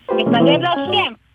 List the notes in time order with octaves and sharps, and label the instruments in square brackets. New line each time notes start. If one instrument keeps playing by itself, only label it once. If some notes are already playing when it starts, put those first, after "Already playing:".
[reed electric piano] A3 F4 G4 B4 C5
B2 E3 G#3 A#3 C4 C#4
E3 C4 E4
C3
C#4 G#5
G#2 F#4 D5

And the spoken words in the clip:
מתנגד להסכם.